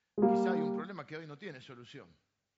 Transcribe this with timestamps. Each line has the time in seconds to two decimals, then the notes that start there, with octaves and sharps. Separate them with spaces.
0.18 G#3
0.22 G3 A#3